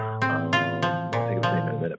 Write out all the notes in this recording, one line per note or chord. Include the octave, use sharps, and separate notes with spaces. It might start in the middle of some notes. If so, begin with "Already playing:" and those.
Already playing: A2
C4
F4
F3
A#2
F3